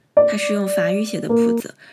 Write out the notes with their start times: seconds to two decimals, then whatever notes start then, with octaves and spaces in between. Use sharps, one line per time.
0.17 D5
1.29 A#3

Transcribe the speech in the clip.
它是用法语写的谱子。